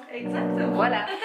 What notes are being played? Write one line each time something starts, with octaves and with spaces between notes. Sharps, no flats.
B2 F#3 A#3 D4